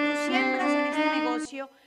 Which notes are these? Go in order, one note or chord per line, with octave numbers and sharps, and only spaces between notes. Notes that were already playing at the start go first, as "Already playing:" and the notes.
Already playing: D4
C4
D4
D#4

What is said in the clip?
tú siembras en este negocio,